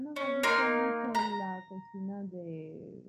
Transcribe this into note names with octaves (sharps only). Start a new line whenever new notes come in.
C#4
A#3 D#4 C6
A#5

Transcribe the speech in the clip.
no me gustó mucho la cocina de